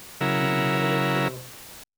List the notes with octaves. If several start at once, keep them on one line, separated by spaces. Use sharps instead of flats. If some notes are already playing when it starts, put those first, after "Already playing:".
C#3 F#3 E4 A#4